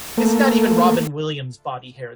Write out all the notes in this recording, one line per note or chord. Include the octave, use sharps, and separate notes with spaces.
A3 A#3